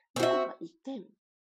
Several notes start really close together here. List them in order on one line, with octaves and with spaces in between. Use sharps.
C4 F#4 E5